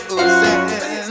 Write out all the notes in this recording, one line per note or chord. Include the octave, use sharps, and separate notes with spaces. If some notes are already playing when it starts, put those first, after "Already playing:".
F#2 F4 F#4 C5 F5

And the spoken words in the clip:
sense.